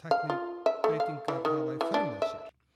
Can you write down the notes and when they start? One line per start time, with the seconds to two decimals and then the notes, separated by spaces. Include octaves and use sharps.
0.11 F5
0.30 F4
0.66 E5
0.84 A3
1.00 F5
1.28 E3
1.45 D#3
1.81 E3
1.94 D4
2.22 E5